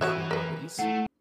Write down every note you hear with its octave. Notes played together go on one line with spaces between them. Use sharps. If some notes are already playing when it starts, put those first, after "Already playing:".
E3 F#4 C#5 E5 F#6
A#4 B4
A3 E4 F#5